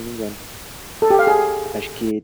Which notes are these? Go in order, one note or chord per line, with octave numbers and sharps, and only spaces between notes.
A4
G4
F5
G#4